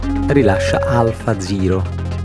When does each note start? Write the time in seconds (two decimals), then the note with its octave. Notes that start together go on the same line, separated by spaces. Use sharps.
0.04 C#4
0.41 C#5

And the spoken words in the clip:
rilascia Alpha Zero,